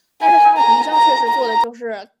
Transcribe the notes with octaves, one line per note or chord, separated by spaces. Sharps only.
G#5
A#5
A#5
A#5